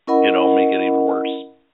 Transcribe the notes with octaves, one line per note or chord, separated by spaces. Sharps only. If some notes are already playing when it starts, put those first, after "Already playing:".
C#4 E4 A#4 D#5 F#5 B5